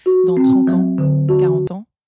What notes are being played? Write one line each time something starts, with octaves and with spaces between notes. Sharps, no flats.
F#4
C4
F#3
D3
F#4